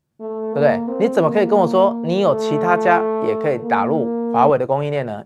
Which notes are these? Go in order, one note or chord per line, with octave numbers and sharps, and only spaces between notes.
A3
A#3
C4
A#3
A3
A#3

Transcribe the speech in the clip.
对不对？你怎么可以跟我说你有其他家也可以打入华为的供应链呢？